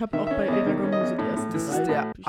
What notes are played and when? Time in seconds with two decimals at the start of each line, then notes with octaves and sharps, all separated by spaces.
0.13 D#3 E5
0.27 C#4 E5
0.48 E2 D#5
0.66 D#3
0.83 C#4
0.92 D#5
1.01 E2
1.19 A2
1.37 A2
1.54 E3
1.71 E3 F#4
1.89 A2